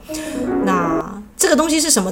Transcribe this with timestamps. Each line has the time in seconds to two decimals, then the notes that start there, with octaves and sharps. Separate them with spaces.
0.09 D#4
0.26 C#4
0.35 B3
0.43 C#4
0.47 F#4
0.51 G#4
0.61 B4
0.72 G#4
0.84 E4